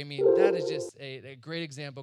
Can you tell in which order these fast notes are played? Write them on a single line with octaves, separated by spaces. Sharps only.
G4 A#4 A4 C5 F4